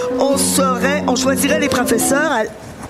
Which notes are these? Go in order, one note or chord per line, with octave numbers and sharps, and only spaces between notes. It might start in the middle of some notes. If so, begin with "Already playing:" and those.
Already playing: B4
C4
F#2
F#3
F#2
C4
F#2
A3 B4
C5
C4
D5
E3
F#5